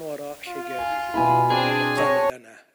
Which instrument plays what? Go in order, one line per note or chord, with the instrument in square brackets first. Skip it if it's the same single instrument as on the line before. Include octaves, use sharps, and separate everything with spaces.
[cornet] F4
[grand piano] G#5
[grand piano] B2 E4 [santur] G#5 B5
[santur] C4 [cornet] D4 [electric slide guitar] G#4
[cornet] C#5 [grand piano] A5 C#6 A#6